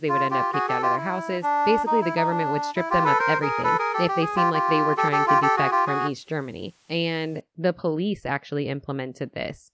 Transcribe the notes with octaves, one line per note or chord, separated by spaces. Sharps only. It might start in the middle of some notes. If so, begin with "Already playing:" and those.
F4
F4 G4
F#4 G#4
G4 A4
F4 G4
E4
D4
D#4
E4
D#4
D4
E4
F4 G4
A4 B4
A#4 C5
G#4 A#4
A4 B4
G#4 A#4
G4 A4
G4
G#4
F4 G4
F4 G4
G4 A4
G4 A4
F4 G4
G4 A4
F#4 G#4
F4 G4
F#4 G#4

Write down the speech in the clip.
They would end up kicked out of their houses. Basically the government would strip them of everything if they seemed like they were trying to defect from east germany. And the police actually implemented this.